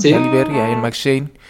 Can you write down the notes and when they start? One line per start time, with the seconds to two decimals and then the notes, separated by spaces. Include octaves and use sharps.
0.12 D#4
0.53 A3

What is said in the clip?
sí. Berry, Ian McShane,